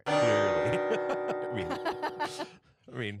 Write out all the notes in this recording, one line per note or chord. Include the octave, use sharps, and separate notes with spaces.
B2 D#3 D4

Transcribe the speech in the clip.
Clearly. I mean. I mean.